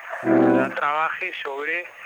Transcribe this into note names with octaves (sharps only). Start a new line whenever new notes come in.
B2 G3 C4 E4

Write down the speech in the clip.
¿verdad? trabaje sobre